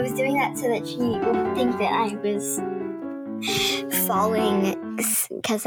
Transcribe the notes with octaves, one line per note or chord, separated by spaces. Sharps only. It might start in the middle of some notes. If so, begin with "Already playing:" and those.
Already playing: A3 G4
D3
E4
D3
E3
F#2
G4
A3 F#4 A4
F#4 A4
F#2 G4
F#4
G3 G4
C#3
C#4
C#3
G3 F#4
E4
C#4
A2
C#3 G4
C#4
F#3
F#2
E3 F#4 A4
E4
A3